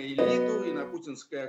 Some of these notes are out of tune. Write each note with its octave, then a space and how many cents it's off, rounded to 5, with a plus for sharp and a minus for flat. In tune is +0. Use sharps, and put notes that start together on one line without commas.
F#3 +0 B3 +0 D#5 -10